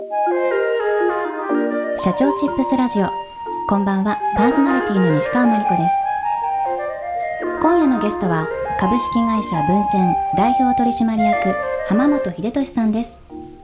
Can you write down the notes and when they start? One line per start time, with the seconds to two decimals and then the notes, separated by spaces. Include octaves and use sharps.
0.11 G#5
0.31 C5
0.51 A#4
0.80 G#4
1.10 F4
1.25 D#4
1.40 G4
1.55 A#4
1.69 D5
1.84 D#5
1.99 C6
2.14 A#5
2.29 C6
2.48 A#5
2.67 A#5
4.06 G#5
4.21 G#5
4.37 A#4
4.51 D#4
4.66 F4
4.80 G#4
4.95 A#4
5.10 C5
5.26 D5
5.44 G#5
5.64 G5
5.84 G5
6.04 G#5
6.24 A#5
6.44 G5
6.66 C5
6.78 D5
6.90 D#5
7.02 F5
7.23 D#5
7.43 F4
7.57 D#4
7.63 F4
7.82 D#4
8.01 F4
8.21 G#4
8.36 A#4
8.51 C5
8.65 G#5
8.81 C6
9.41 C6
9.54 G#5
9.85 G#5
10.00 G5
11.17 F5
11.33 D5
11.48 D5
11.63 C5
11.78 D#5
11.92 D5
12.07 C5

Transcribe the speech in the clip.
社長チップスラジオ。こんばんは。パーソナリティの西川真理子です。今夜のゲストは株式会社文鮮代表取締役浜本秀俊さんです。